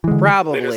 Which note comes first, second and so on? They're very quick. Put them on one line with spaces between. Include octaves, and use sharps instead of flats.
E3 G#3 D3